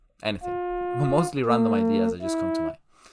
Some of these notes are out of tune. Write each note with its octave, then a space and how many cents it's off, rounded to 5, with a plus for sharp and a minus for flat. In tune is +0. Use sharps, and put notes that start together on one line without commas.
F4 +30
A#3 -40
E4 -15